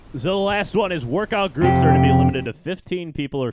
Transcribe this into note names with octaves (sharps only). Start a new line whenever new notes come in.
F2 C3 G4